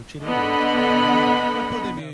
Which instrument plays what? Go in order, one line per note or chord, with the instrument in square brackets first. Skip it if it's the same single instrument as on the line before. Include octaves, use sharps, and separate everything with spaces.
[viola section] D3 B3 D#5 F#5 B5